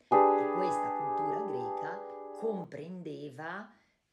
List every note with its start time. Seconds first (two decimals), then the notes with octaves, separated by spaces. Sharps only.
0.11 D4 G4 G#4 B4